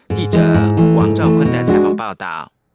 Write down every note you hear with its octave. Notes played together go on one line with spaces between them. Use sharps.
G#2
E3 G#3
G#2
E3 A3
G#2
E3 A3
B2
G#3 D4 F#4